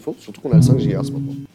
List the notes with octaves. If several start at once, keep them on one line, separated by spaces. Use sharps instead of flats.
E3
B2
C#3